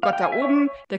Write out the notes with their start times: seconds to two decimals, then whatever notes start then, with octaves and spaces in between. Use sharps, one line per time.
0.03 F5
0.13 G5
0.23 G#5
0.32 E5
0.42 C#5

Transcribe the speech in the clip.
Gott da oben, der